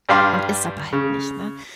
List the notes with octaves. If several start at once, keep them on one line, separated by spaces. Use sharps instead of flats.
G2 G3 D4 F5 C6
C#3